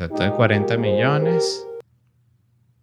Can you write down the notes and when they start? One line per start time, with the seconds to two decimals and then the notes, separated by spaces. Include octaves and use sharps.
0.10 A#2 G#3 D#4 G4
0.47 G4 A#4
0.83 G#4 C5
1.21 G4 A#4